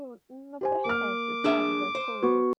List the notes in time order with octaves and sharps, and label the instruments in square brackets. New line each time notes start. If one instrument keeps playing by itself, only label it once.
[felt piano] G4 C5 G#5
[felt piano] A#3 F6 [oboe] D6
[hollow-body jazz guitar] D4 G#4 E5
C5
[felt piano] B3 [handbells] F#4 C#6